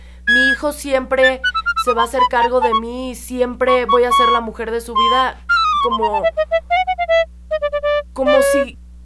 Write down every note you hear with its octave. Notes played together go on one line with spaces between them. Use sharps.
G#6
A6
F#6
E6
F6
E6
D#6
C6
B5
A#5
A5
C#6
C#6
C#6
C#6
C6
F6
E6
D#6
D6
C#6
C6
A#5
A5
E5
D#5
E5
F5
F#5
F#5
F5
E5
D#5
D5
D5
D5
D5
C#5